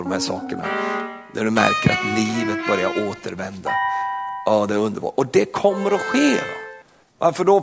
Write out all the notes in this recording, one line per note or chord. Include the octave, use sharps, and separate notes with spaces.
C#4 A#4
C4 F#5
G3 G#3 A#3
D#5
F#4
E4
F4
G5 B5 A#6
A4 C5